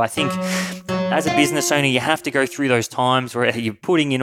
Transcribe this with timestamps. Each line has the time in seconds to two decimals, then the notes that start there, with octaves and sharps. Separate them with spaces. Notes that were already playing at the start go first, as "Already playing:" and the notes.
0.17 F#3
0.89 F#3
1.27 F4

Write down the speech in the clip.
I think as a business owner, you have to go through those times where you're putting in